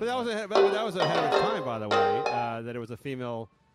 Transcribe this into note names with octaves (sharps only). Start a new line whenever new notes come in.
G4 B4
D#5 B5
C#3 B3
G#4 A4 C5
C4 G#4 A#4
G#5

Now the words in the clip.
But that was ahead, but that was ahead of its time, by the way. Uh, that it was a female